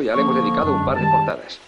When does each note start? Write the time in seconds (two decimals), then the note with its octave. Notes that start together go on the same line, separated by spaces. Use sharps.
0.14 D3 F3 A#3 C#6
0.63 F#2 D3 G#3 D4
0.95 D#3 G3 A5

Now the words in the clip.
ya le hemos dedicado un par de portadas.